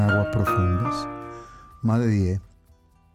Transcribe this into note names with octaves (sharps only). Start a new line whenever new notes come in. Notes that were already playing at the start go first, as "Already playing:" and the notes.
Already playing: D#3
D#4 F6
A#2 D#6
D4 D6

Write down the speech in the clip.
Aguas Profundas, más de 10.